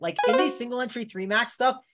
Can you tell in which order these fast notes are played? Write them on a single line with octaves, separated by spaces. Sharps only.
G#5 B4 F5 C5 F#4